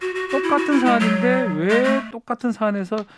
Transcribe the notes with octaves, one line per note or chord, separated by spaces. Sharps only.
F#4
F#4
F#4
E4
F#4
E4
G#3
F#3
G#3
A3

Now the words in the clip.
똑같은 사안인데 왜 똑같은 사안에서